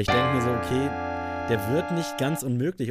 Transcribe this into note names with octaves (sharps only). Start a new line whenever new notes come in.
F2 D4 D5 F5 F#5 G#5 C6